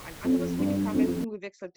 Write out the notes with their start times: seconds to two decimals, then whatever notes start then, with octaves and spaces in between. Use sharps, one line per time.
0.24 F2
0.59 G2
0.93 F2